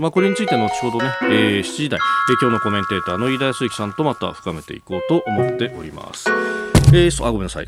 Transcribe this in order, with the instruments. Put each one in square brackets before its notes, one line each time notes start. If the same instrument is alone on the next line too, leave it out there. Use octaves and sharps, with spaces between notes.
[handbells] G#4 B4 C7
F5 F#5
A#5
C#5 E6 F#6 G#6 A#6
B3 C4 E4 F4 B4
[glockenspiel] C#6 E6 F6 G#6 C7
[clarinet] C5
F#5
[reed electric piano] C3 F#4 [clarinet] D#5
[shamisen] F#3 A3 B3 [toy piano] G#4 B4 C#6 [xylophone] F#6 A#6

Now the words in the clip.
まあ、これについて後ほどね、えー、7時台、えー、今日のコメンテーターの飯田康之さんとまた深めていこうと思っております。えー、あごめんなさい。